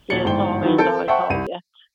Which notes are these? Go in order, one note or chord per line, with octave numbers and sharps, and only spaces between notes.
D#1 F3 C#5 A6 C#7
G1 G#2 E3 C5 G5 G7
D#3 E3 F#3 B4
C4 A4 A#4 G6 D7
C5 E5 F#5 G5 A5 C#6
C2 D#7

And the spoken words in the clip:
eh, tar en dag i taget